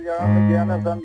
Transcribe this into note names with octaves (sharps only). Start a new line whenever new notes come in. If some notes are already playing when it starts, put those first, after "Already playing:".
G#2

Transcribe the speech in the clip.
जगह में गया ना सन